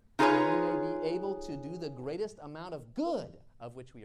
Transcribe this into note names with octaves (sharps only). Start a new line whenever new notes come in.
D#4 F4 G#4 A4 B4 C#5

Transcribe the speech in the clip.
That we may be able to do the greatest amount of good of which we